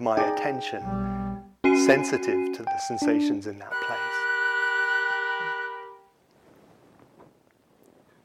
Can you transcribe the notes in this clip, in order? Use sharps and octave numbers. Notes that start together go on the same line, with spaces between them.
D#4 G#4 D5 G5
B1 G3
C#4 F#4 G#5 C7 D#7
G5
D4
G4 A#4 B5 F#6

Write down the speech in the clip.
my attention sensitive to the sensations in that place.